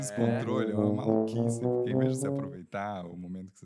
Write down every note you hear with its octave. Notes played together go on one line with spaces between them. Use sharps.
A#2
A2
G#2
A2
A#2
B2
C3
C#3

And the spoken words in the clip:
esse controle, é uma maluquice, porque em vez de você aproveitar o momento que você